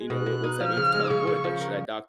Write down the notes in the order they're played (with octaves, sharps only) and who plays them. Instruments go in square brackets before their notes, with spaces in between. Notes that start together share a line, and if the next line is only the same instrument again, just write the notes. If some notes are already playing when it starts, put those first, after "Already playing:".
Already playing: [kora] G#3
[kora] B2 [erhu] F#6
[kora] B2
D#4
[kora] F3 [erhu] F6
[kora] C#3
G#3
[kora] C#3 [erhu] C#6
[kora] C#3
F3
A#4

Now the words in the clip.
you know, what, what's that mean for Tyler Boyd? Like, should I dock